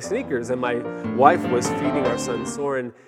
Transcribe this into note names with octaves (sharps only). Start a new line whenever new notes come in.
F2 D5
E3
A#2
D4
F3 A#4
A2
G2
F3
A1 A4
C4 E5
D5
D2 C5
C3
A#3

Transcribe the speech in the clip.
sneakers. And my wife was feeding our son Soren,